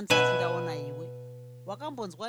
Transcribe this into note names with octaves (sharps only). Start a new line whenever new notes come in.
B2 B4 E5 G#5